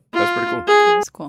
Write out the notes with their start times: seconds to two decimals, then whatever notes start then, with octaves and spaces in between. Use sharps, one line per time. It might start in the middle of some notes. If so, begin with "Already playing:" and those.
0.14 F4
0.67 G#4